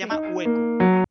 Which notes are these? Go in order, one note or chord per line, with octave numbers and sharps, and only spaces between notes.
D#4
A#3
F#3